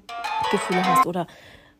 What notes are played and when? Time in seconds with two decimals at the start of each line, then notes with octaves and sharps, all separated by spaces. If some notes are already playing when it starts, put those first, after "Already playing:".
0.09 A#3
0.24 G#5 A5 D#6
0.43 A#4 B4 C#5 B5
0.56 A3 D#6
0.72 F#4 A4 G5
0.84 C4 F4 G#4 B4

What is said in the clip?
Schuldgefühle hast oder